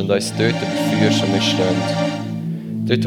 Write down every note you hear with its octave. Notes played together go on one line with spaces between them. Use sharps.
C#4 D4 D5 F5 G5 A#5